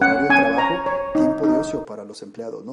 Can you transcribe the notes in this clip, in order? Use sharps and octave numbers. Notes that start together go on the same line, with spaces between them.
C#4 F#5
C#4 G#5
C#5 A#5
C#5
D#4
D#4